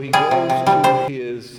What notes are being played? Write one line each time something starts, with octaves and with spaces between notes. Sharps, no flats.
G3 G#4
C3
C3
G3
G3 C5